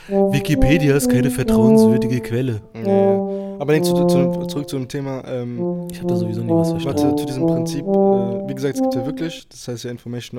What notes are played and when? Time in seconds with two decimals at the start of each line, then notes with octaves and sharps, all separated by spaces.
0.11 G3
0.56 C4
1.02 B3
1.47 A3
2.84 G3
3.75 F3
5.57 F3
6.02 F3
6.48 E3
6.94 D3
7.39 E3
7.85 G3
8.76 C4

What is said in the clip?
Wikipedia ist keine vertrauenswürdige Quelle? Ja, ja. Aber nee, zu, zu, zurück zu dem Thema, ähm, Ich habe da sowieso nie was verstanden. Warte, zu diesem Prinzip, äh, wie gesagt, es gibt ja wirklich, das heißt ja Information